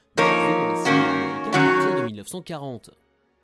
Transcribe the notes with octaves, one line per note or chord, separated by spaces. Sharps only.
F3 A#3 D#4 A#4 C#5
D#3 A#3 C#4 F#4
D#3 F#3 C#4 F#4 C#5